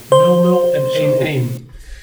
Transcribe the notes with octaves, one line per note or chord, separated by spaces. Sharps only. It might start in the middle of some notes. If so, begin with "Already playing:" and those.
C5